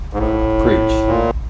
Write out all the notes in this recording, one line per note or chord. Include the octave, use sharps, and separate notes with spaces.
G#2
A2
A#2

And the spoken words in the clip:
preach